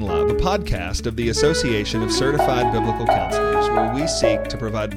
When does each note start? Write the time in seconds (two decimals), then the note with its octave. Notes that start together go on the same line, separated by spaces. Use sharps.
0.09 G#4
1.36 A4
1.47 B4
1.93 E4
2.01 F#4
2.10 E4
2.17 F#4
2.26 E4
2.39 F#4 F#5
2.51 E4
2.62 F#4 G#5
2.75 E4
2.85 F#4 G#5
3.09 F#5
3.31 G#4 E5
3.55 G#5
3.77 F#5
4.00 E5
4.24 C#5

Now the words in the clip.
Love, a podcast of the Association of Certified Biblical Counselors, where we seek to provide